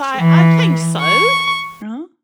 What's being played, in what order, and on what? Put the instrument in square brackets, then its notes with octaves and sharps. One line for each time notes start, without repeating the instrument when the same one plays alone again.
[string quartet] E3
C#6